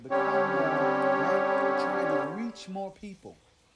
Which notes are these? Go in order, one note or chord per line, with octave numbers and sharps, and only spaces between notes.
D3 G3 C4 C#4 G4 C#5